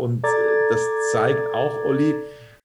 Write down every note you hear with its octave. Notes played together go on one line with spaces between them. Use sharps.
A4 D5 A#5 D6 G#6 A6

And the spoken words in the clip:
Und äh, das zeigt auch, Olli,